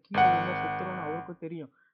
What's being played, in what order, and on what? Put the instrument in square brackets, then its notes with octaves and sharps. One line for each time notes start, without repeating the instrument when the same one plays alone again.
[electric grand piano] G#1 F#5